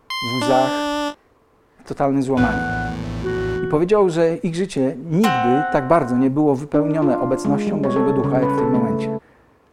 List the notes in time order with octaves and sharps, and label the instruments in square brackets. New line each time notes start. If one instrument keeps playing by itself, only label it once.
[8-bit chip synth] C6
D4
[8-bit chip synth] A#1 A2 [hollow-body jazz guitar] E2 B4 [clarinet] F#5
[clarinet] F#4
[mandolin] C4 F#5
[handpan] D4
F4
G#3
G3
C#5
A4
C#3
B4
A4
A3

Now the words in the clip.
w łzach, w totalnym złamaniu. I powiedział, że ich życie nigdy tak bardzo nie było wypełnione obecnością Bożego Ducha, jak w tym momencie.